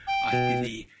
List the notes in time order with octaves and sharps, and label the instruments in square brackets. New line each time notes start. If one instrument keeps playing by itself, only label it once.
[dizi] G5
[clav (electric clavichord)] B2